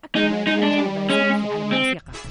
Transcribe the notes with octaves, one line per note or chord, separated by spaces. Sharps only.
G#3 D#4
G#3 D#4
D4
G3
G#3 C#4
C4